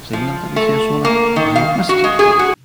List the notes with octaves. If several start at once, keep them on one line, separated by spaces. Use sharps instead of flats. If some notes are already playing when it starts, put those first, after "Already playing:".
F3
A3
A#3
D#3
F5
F#4
G#3
G#4
F#4